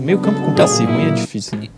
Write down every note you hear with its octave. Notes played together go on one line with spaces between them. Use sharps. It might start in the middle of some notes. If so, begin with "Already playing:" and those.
Already playing: C#3
F#3 B3 D4
C#3 A4
F#3 B3 D4
A#2 G#4
F#3 A#3
A#2 E4
F#3 A#3